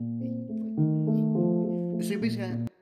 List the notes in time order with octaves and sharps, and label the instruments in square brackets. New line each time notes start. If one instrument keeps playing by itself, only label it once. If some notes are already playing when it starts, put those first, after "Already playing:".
Already playing: [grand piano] A#2
C4
A3
D#3
A3
F3
F3
A3
A#2
A#2